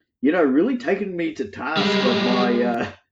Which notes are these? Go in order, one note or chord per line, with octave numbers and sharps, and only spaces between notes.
G3 G#3